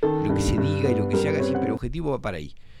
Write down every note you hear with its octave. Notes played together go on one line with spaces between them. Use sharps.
D#3 A4
G2
G2
B3
G3 A#4
B4
C4 C#5
F#5